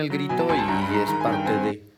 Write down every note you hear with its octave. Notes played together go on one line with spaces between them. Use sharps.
F#3
B2 G#5
A5
C#2 G#5
A5
G2 A#5
B5
G#3
A#5
D#3 A#5
G#5
G2
G5
C4 G#5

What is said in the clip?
el grito y es parte de...